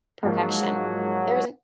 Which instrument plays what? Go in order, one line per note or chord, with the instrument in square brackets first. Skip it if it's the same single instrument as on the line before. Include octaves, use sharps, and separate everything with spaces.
[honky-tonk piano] G#2 F3 A#3 [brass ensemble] F#3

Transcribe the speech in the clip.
perfection. There's